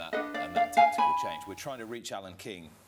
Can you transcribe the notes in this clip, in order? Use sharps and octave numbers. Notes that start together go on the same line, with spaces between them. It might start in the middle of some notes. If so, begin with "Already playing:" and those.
D4 G#4 B4 D#5 F#5
D5 F5
D5 F5
F5 G#5
G#5 B5